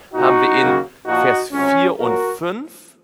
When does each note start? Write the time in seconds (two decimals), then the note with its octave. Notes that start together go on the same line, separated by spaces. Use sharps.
0.14 A#2 G#3 D#4 F#4
0.60 D#2 C#3 F#3 A#3
1.06 A#2 F3 A#3 D#4 F#4
1.52 C#2 C3 F#3 C#4
1.98 A#2 F#3 A#3 F#4 A#4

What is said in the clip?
haben wir in Vers 4 und 5